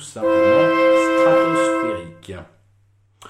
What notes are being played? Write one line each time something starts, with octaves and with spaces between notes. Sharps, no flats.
E4 C5